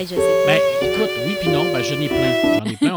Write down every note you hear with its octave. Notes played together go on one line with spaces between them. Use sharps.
G4 A4 C#5
F#4 G#4 D5
F4 G4
E4 F#4 E5
D4 E4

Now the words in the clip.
hey, je sais pas. Ben, écoute, oui puis non, ben, j'en ai plein. J'en ai plein.